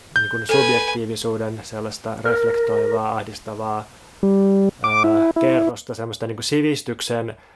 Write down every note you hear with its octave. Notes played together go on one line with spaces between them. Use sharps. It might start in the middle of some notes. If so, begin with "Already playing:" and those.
G6
A4 B4 G#5
A#4
G3
D6
E4
E4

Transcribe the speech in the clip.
niin kuin subjektiivisuuden sellaista reflektoivaa, ahdistavaa ää, kerrosta, semmoista niin kuin sivistyksen